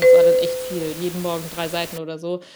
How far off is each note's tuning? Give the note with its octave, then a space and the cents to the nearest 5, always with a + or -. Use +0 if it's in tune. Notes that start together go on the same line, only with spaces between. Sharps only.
C5 -45